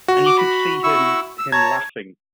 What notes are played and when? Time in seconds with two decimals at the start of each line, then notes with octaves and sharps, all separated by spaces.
0.08 F#4
0.26 D6
0.38 B5
0.84 E4 C#6 E6
1.39 E6
1.52 C#5 A5 A#5 G#6